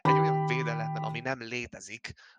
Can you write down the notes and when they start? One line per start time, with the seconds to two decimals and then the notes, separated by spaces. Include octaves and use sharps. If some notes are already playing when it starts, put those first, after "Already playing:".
0.05 D#3 G4 G5 B5